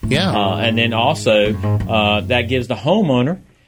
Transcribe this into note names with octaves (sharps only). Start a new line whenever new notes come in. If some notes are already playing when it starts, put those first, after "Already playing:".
A2
G#2
F#2
G#2
G#2
F#2
G#2
F#2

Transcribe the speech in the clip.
Yeah. Uh, and then also uh, that gives the homeowner